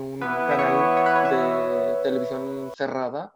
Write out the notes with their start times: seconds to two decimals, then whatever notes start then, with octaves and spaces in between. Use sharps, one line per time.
0.21 E3 B3 E4 B4
0.51 E5
0.59 C#5
0.97 C#5
1.06 B4
1.16 C#5
1.25 E5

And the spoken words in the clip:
un canal de televisión cerrada